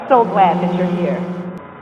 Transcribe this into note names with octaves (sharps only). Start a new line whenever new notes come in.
F3 F#3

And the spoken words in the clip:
so glad that you're here.